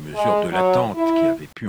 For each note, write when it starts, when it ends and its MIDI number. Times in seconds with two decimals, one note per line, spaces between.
0.15 0.40 56
0.51 0.79 54
0.95 1.30 64